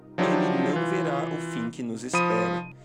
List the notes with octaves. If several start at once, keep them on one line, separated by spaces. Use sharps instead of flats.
F3 F#3 D4 E4 G4 C5
E3 F4
F3 B5 D#6 D#7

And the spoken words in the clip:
Ele não verá o fim que nos espera.